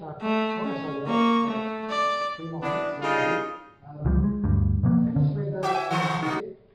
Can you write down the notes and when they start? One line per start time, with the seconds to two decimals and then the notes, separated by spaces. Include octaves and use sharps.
0.22 A3
0.64 C#4
1.06 A#3 C#6
1.47 A3
1.90 D5
2.62 E3 B3 D4
3.01 C#3 G3 D#4 F4
4.05 C#2 E3 F3 G3
4.24 G#3
4.44 D2 G2
4.83 B2 F3 A#3 B3
5.16 D3
5.63 F#4 E5
5.75 G#5
5.91 D#3 F3 A3 F#5 C6
6.23 B2 B3 D#4